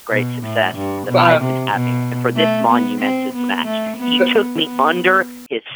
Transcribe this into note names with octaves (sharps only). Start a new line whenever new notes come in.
B2
A2
G2
B2
C3
B2
A3
B3
C4
B3
A3
B3
B3